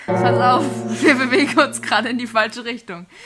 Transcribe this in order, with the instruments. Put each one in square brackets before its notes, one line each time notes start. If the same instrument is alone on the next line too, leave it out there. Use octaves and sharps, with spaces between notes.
[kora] A#2 F#3 A3